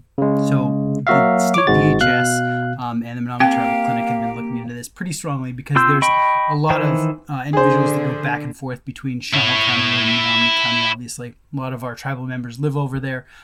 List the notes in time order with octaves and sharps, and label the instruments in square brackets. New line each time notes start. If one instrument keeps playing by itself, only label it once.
[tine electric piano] C#3 G#3
F#3 A#3 F#4 E5 F5
C#5 D6
G#1 G#2 G#3 F#4 A6
B2 F5 F#6
[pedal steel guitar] A#3 G4 [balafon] C4 G5 [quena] F5
[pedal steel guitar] C4 F4 C6 E6 G6
D#5 G5 B5 C#6
D#3 E3 C5 G#5
[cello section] D3 [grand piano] G#4 C5
[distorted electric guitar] E4 C#5